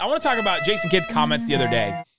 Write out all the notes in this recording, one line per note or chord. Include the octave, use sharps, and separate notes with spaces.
E5
A#3
E3 F5